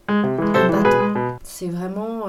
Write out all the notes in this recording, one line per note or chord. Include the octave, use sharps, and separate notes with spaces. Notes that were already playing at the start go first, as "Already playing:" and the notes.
G#3
C3
E3 G#3
C3 A4 C5
E3 G#3
B2 G#4 B4
G#3
B2